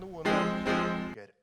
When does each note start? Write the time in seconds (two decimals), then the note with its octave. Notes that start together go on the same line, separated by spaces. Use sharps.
0.25 F3 G#3 C4
0.66 F3 G#3 C4